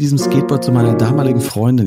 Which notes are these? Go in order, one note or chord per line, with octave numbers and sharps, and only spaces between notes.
F3 F#3 A#3 F4
F3
A#2 D#3 F#3 C#4
C#3